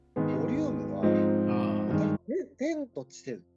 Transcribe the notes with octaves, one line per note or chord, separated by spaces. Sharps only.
G#2 D#3 G#3 B3
G#2 F3 C4 D#4
G2 D#3 G#3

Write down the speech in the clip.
ボリュームは、ああ、もう多分、て天と地で、